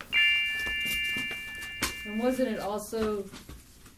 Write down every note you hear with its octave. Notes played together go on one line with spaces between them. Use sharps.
A6 C7 D7 F7